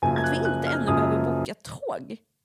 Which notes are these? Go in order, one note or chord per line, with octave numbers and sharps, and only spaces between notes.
F#2 C#3 F3 A#3 G#5
G#6
F#6
F#6
F6
F#2 C#3 F3 A#3 D#6